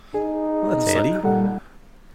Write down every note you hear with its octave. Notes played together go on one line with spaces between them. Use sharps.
D#4 G#4
A#2 G3 A4 F#5